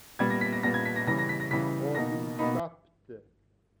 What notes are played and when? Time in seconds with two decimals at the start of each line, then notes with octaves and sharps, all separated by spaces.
0.19 A#2 G3 B3 G#6
0.30 A#6
0.41 B6
0.52 A#6
0.63 A#2 G3 B3 A#6
0.74 G#6
0.85 B6
0.96 A#6
1.07 C#3 E3 G3 A#6
1.18 A#6
1.29 B6
1.40 A#6
1.51 C#3 E3 G3 B6
1.95 B2 A#3 D#4 A#6
2.38 B2 A#3 D#4 B5